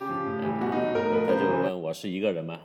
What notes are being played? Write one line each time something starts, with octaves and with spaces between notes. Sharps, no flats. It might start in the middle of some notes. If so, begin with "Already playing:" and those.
Already playing: C#3 G4
F3
A2
E3 G3
B2 F#4
D#4
F#3
A2 A#4
F3 B4
C#3 C5
E3 G3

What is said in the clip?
嗯。他就问我是一个人吗？